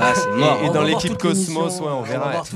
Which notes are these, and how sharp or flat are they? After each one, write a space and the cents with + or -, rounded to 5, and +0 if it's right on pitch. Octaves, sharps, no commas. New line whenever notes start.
B4 +35